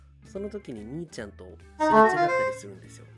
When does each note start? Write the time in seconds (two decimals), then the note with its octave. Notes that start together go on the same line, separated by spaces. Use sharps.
1.80 D#4
1.92 A3
2.04 F#4
2.16 F4
2.28 C5